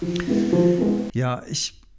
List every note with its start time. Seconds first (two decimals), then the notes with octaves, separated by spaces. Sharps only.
0.02 F3
0.27 G#3 B3 E4
0.53 F3
0.78 G#3 B3 E4